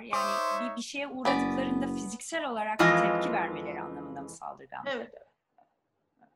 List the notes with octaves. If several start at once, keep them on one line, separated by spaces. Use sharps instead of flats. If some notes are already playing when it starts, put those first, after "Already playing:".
D#4 C5 C#5 E5 D6 D#6
F#1 B3 C#4 D5
F2 E3 G#3 F4 D#5 G#5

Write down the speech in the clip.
Yani bir, bir şeye uğradıklarında fiziksel olarak tepki vermeleri anlamında mı saldırganlık? Evet.